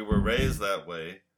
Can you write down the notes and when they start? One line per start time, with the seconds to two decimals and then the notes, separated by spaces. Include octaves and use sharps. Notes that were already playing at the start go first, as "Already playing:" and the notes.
0.11 F#3
0.38 D#3